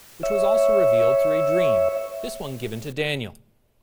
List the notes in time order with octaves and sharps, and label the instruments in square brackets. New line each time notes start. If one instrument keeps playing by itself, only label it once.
[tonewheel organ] C#5 E5